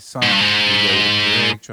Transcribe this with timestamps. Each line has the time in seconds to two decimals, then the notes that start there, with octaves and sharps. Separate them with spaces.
0.23 G#2
0.32 G2
0.41 G#2